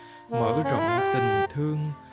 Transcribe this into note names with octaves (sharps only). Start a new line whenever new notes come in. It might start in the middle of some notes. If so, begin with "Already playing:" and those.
A#3
C#4
E4
F4
G4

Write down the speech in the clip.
mở rộng tình thương,